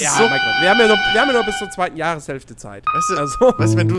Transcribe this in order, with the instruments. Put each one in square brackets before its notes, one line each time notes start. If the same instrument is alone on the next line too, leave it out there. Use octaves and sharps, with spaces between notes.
[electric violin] F#5 G5
[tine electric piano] D#6
A2